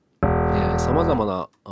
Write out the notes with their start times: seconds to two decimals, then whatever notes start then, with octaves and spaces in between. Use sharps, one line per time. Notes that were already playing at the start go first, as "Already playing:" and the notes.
0.23 E1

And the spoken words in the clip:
えー、様々な